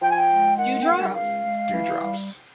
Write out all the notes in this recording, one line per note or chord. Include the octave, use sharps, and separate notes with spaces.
F3 G5
G#5
G5
G#3
D#3 F#5
G5
C#2 F#5
G#3 F5
G#3
E3
G3